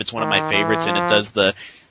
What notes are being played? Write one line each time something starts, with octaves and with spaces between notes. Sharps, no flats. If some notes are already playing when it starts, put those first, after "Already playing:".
D#3
E3
F3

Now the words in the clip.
It's one of my favorites, and it does the